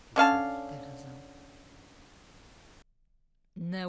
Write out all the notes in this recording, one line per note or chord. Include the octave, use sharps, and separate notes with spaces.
D3 C#4 F5 A5